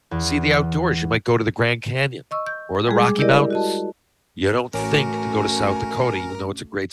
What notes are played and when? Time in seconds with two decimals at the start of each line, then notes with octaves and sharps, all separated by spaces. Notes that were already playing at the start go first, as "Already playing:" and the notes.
0.11 E2
2.31 D#5 C#6 E6
2.47 G6
2.87 G3 G#3 G#4
3.04 D6
3.19 E4 G4 A#4 D5 D#5
3.50 F#4 D#5 A5
4.74 A1 A3 C#4 F#4 A#4 G#5 D6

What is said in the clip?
see the outdoors, you might go to the Grand Canyon or the Rocky Mountains. You don't think to go to South Dakota, even though it's a great